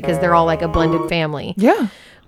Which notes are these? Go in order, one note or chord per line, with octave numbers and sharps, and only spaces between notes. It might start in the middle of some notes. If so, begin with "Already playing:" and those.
D#2 C#3
G#3
D3 E4 F4 A#4 C#6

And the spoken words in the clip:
Because they're all like a blended family Yeah.